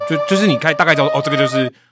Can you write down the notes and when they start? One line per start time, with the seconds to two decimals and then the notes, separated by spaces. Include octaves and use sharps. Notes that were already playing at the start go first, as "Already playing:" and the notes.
Already playing: D5
0.90 D#5
1.25 D#5